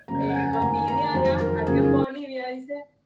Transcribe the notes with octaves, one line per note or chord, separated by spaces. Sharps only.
F2 C#3 F#3 A#3 C#4 A#5
F#5
G#5
A#5
D#3 A#3 D#4 G#5
A#5
F2 D#3 F#3 C5
A#4
F#2 C#3 F3 A#3 D#4 G#4